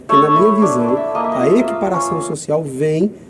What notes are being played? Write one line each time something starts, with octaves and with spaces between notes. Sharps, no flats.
A3 C#5
E4
D4 D5
D4
E5
A#3 D#5
E5
D#5
F4
E5
F4 F5
C#4